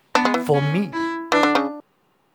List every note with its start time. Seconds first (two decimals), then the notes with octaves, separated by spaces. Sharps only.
0.15 B3 D4
0.25 G#3
0.34 E3
0.54 C#4
0.93 E4
1.32 E3 D4
1.43 D3
1.55 C#3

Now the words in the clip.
for me.